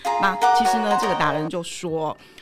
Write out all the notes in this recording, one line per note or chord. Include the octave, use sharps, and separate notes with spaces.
F4 G#4 A#5
A#4 F#5 D6
F#4 C#5
C5 F#5 A#5
A#4 C#5 D#5 G5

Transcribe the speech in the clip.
那其实呢，这个达人就说。